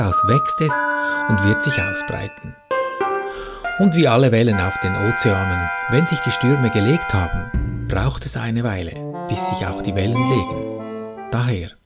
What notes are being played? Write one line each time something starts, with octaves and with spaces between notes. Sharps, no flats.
D#5 D#6
D4 B5 F#6 G#6
A6 D#7 E7
C5
G4
F5
B4 F5 G5
A#1
D3
F3
F#3
G2
G2
C4
A2
A3
G4